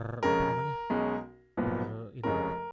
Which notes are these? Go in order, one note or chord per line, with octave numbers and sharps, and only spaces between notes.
F2 C#3 G#3 C#4 A#4
B1 B2 G#3 C#4
B1 A#2 F3 B3
F1 F2 C#3 G#3 C#4 A#4